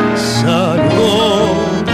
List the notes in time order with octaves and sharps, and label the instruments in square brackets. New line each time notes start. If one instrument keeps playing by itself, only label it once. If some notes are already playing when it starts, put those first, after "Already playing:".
Already playing: [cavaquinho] D#6
[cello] A#2 [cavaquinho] G#5
[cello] F#2 [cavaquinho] D#4
[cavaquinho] D#5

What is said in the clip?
saludó.